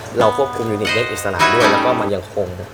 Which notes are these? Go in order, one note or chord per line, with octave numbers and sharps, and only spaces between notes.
B3
C5 D#5 F#5
G3 D#4 E4 F#4 B4 C#5
G3 A3 C#4 D#4 G4